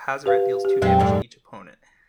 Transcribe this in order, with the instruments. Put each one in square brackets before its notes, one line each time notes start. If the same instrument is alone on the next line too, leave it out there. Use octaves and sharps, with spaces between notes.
[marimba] G4 B4 F5
G4
[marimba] F2 A#2 F#3 [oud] G#3 C4
[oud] G#2 D3